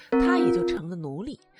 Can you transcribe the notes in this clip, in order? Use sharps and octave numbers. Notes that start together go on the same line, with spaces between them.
C4 A#4
F4